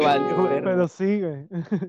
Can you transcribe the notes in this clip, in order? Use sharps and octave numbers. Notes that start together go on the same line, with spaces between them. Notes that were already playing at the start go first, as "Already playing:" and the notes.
Already playing: B2 F#3
G#4